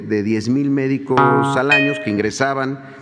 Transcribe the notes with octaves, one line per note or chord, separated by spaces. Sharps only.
C#3
D#5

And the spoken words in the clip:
de 10 mil médicos al año que ingresaban